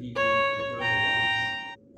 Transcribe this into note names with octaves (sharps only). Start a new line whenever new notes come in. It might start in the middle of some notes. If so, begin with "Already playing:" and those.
C#5
G5 A#5